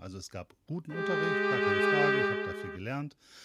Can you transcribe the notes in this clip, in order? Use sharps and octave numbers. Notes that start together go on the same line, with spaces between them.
G#3 G4